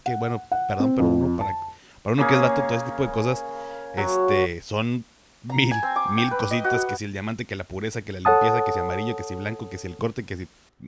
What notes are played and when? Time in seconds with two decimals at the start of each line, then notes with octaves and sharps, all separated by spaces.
0.06 F#5
0.52 F#5
0.80 C4
0.99 F2
1.41 A5
2.18 C#3 A#3 G#4 F5
3.97 F#3
5.50 A#5
5.71 G#5
5.83 C4
5.96 D6
6.18 G5
6.31 B4
6.51 D#5
6.64 F#4
8.25 A4 C#5 F#5 A5 D#6